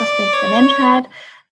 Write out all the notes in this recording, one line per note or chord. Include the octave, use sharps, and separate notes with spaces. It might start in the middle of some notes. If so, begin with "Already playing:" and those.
Already playing: D5
C#5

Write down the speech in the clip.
Was bringt es der Menschheit?